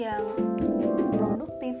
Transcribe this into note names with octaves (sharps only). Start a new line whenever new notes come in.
A4
G3 A3 C4 F4 G4 C5
G#3 B3 C4 D4 E4
A#3 E4 F#4 C5 D5
C4 C#4 D#4 F4 G4 G#4
A#2 G3 G#3 G4 A4 D#5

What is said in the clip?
yang produktif,